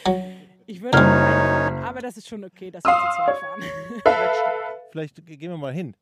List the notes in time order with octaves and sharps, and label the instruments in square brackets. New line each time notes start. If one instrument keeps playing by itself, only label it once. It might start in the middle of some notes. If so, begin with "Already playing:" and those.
[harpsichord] F#3
[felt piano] F#1 F6 [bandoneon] F#2 D#4 C#5 [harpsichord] D3 G3
[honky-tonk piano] F5 C6 D#6 E6
C#5
A4 B4 E5 F5